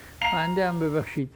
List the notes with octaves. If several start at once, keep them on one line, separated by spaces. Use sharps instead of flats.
F5 A#5 C7 F7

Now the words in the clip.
بنده هم ببخشید.